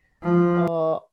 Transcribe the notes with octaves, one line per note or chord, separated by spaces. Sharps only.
F3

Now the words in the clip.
Och,